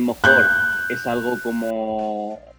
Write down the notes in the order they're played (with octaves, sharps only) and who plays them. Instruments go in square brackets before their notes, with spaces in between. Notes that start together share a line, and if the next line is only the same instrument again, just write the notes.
[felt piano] F#6 G6